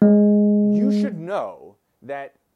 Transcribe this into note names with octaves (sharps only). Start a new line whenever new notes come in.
G#3